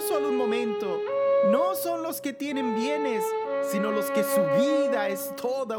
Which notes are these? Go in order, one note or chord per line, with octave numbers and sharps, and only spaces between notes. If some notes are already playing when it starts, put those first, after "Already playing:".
Already playing: G#4
C#5
A4
C#4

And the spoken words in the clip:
solo un momento. No son los que tienen bienes, sino los que su vida es toda